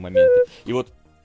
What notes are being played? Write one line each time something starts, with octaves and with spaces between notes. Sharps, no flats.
C5
B4